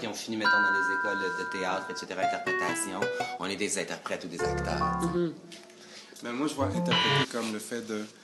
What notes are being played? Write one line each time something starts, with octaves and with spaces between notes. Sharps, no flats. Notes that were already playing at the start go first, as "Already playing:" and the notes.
B5 F6 G6
F5
F#4
E4
B4
F#5
C#2 F3 F4 A4 B4 D5
B3 G5 C#6
G2
F3
D3 B5
C#3